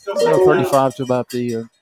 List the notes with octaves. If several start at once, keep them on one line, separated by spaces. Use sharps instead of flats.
D5
A#4
A#5
C#5
F#4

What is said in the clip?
you know, 35 to about the uh,